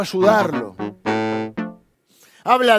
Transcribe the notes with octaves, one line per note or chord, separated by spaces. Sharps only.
A#2
A2 F#3
A#2
B2 A#3 C#4 F#4
G#2 F#3
A2 A#3 C#4 F#4
C3
F3 A3 D4